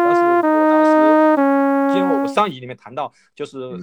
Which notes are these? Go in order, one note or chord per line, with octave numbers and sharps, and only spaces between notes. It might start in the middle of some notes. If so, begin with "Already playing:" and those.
Already playing: F4
D#4
C#4